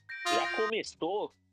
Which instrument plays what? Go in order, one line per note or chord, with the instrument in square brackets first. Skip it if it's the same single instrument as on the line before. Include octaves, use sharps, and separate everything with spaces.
[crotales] G6 A#6 D7
[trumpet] F4 [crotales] D#6
[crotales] G6 A#6 D7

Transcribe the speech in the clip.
já começou